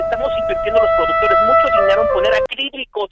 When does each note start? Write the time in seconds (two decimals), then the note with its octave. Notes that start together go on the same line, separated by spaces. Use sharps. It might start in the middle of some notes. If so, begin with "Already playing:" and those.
Already playing: E5
0.74 E5
1.77 D5
2.10 C5